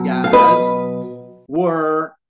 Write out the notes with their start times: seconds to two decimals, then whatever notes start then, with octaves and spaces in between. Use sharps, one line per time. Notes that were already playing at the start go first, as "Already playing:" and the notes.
Already playing: B2 F#3
0.24 F5
0.33 B4 D#5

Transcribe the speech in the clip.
guys were